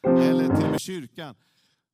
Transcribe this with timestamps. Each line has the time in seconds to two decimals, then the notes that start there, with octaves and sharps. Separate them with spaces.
0.04 C3 F3 C4 G4 C5
0.50 F1 F2 D#3